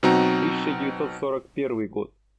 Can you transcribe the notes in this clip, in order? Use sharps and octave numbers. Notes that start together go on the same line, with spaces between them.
B2 F#3 C4 D#4 F#4 A#5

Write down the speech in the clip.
1941 год.